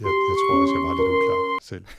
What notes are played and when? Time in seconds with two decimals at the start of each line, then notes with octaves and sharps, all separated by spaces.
0.04 G4 C6
0.36 C#6
0.51 C#4
0.67 C6
0.99 A#4